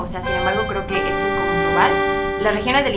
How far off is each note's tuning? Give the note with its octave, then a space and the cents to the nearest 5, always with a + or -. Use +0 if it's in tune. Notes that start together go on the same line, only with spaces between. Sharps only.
C5 +0 G5 -5
D4 -15 G4 +0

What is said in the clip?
o sea, sin embargo creo que esto es como global. Las regiones del